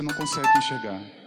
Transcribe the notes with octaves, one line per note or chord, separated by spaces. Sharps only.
F#6
B5
E6
A5
F#6